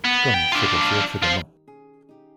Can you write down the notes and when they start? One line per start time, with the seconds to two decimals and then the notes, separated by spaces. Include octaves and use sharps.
0.04 B3
0.34 G5
0.52 D4 F4
1.23 F4 C5